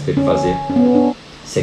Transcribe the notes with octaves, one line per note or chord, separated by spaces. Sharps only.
C#4
C#4
B3
C#4
D4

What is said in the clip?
ter que fazer. Você